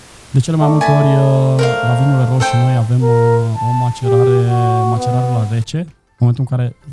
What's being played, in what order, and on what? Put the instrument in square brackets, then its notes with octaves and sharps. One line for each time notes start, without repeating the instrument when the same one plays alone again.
[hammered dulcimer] A3 D#4 D5
[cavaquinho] G#5 A5 B5
A#4 C5 F5
A4 C5 G5
[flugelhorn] A#4
A5
G4
F#4
B3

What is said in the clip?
De cele mai multe ori, uh, la vinurile roșii, noi avem o macerare, macerare la rece, în momentul în care